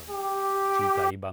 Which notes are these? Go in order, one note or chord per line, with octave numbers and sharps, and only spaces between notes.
G4